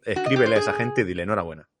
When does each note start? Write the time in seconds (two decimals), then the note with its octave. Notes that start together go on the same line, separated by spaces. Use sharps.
0.16 F#4
0.26 D#5
0.36 G4
0.46 C5
0.56 G#4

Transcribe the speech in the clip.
Escríbele a esa gente y dile enhorabuena.